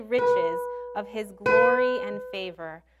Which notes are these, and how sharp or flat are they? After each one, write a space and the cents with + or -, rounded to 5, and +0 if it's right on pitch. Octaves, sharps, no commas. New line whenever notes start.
B4 -15
B4 +35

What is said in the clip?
riches of his glory and favor